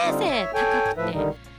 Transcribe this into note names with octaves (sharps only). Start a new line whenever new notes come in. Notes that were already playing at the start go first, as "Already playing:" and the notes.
D3 G3 C4 D#4 F4
C#5 E5
A4 C#5 G5 G#5
A2 F3 B4 E5
D3 D#3 G3 D#4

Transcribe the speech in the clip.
ぜい高くて